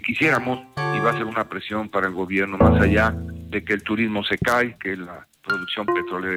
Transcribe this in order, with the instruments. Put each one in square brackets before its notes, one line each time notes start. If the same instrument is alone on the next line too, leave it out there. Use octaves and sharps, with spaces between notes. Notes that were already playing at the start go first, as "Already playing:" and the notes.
[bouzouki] C3 G4
[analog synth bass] D3 [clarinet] F4 [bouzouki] G4 A4 F#5 [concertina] C#5 D6
[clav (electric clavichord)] E2 A2 E3 C#5
[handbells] F6
F4